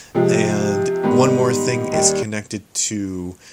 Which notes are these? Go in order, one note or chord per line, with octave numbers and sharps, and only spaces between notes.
C3 F3 G#3
G#2 D#3 G3 B3
D#2 D#3 G3